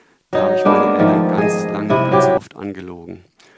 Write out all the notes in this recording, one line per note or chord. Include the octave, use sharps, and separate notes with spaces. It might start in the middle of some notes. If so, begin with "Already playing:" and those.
F#3 D#4
G#3 A#3 B3 D4
G#2 D#3 F3 A3
G#4 D#5
C3 E4 D#5
F#3 G4 G5